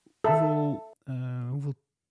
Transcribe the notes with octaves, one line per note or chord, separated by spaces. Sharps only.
A4 E5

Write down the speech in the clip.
hoeveel, eh, hoeveel